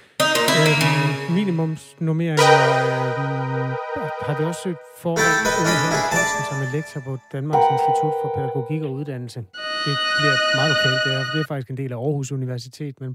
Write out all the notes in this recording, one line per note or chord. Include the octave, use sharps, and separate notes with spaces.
D#4
A#2
E4
A#3
C#3
A#4 B4 D#5 G5
A3 E4 A4 G5
B4 D#5
C#4 D4 D#5 B5
E4 G#4
D5 A5
A#4 B4 F#5 G5
D#5 F#6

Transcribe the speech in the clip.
Øhm, minimumsnormeringer øhm, har vi også forholdt Ole Henrik Hansen, som er lektor på Danmarks Institut for Pædagogik og Uddannelse. Det bliver meget lokalt der, for det er faktisk en del af Aarhus Universitet, men